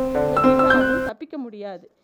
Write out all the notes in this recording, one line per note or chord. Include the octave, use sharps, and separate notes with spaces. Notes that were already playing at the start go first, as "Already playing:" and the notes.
Already playing: C4
D3
E6
C4
E6
C4 G6
F#6